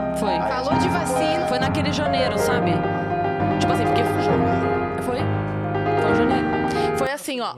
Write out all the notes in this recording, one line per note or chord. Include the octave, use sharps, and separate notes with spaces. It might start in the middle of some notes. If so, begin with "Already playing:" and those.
Already playing: C#2 C3 F3 D#5 G5
G#5
G5 A#5
F1 F2 C#3 F3 G5 A#5
D#5 G5
G1 F2 C#3 F3
C#5 F5
C5 D#5
G#4 C5
G4 A#4
G#1 G2 F3 G4
F4
G4
G4
G4
F4
G4
G#1 G2 D#3 F4
G4
F4
G4
F4 G#4
G4
G4
F4 G#4
G1 F2 C3 F3 G4 A#4
F4
G4
F4 G#4
F4 G#4
G#1 G#2 D#3 G4
F4
G4
F4 G#4
G4 A#4
F1 D#2 D#3 G4 A#4
G4
G4
G4
F4 G#4